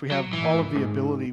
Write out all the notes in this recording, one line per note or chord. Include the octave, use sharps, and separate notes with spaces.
F#3
A#2
G#2 E3
A#2
G#2
E2
G#2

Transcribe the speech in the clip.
We have all of the ability.